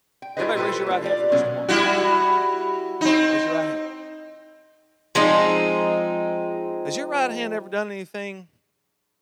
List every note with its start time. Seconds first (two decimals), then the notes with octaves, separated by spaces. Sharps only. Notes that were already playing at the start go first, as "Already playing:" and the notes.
0.22 G5
0.37 E4 F4 G4 G#4 B4 D#5
0.56 E4 F4 G4 A4 B4 C5
0.86 A3 D4
1.02 F4 G4 D5
1.32 B2 F#3 G#3 A#3 C#4
1.69 G3 E4 F#4
3.01 C4 D#4
5.15 F3 G#3 C4 D#4